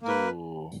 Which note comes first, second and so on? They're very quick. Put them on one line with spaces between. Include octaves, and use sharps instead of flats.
A#3 A#4 B4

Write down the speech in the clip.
do.